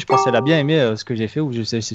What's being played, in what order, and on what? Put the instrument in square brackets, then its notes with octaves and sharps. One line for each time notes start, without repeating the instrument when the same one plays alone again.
[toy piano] G4 G5 A#5 D6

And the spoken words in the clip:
Je pense qu'elle a bien aimé euh, ce que j'ai fait ou je sais, je